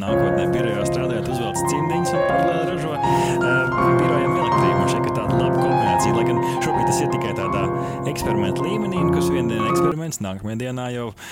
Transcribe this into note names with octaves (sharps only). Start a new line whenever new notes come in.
C#2 C#3 F3 C#5
D#5
C5
C#2 C#3 F3 D#5
G5
C#2 C#3 F3 A#5
C6
A#5
G5
C5
C#5
D#5
C#2 C#3 F3 F5
G#5
C#2 C3 F3 A#5
F6
C6
C#2 C3 F3 C#6
C6
C#6
A#5
C#2 C3 F3 C6
C#2 C3 F3
G5
G#5
A#5
C#2 C3 F3 C6
A#5
G5
G#5
C#2 C3 F3 A#5
C6
C#6
C#2 C3 F3 C6
C#2 C3 F3 A#5
C6
F2 C#3 F3 C#6
C#6
C#3 F3 D#6